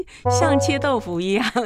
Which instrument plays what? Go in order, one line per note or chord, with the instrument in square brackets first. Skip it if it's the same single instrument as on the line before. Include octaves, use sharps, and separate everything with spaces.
[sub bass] G2 [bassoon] B3
[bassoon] C#4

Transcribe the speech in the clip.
像切豆腐一样